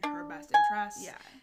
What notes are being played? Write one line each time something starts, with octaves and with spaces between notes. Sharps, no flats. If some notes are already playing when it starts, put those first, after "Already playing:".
D4
G#5